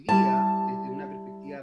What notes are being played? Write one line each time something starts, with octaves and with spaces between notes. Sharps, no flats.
G3 E4 A5